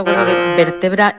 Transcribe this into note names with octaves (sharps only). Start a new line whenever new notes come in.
F3
A#2
F3